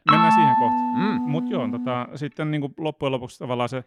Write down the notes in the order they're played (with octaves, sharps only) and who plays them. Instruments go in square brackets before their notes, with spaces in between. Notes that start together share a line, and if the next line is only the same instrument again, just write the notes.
[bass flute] A3 [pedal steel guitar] A5 C#6 E6
[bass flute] B3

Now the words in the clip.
Mennään siihen kohta. Mm. Mutta joo, tota, sitten niin kuin loppujen lopuksi tavallaan se